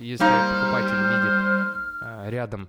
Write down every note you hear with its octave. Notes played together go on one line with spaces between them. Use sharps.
G3 A#3 D#4 C5 A#5 F6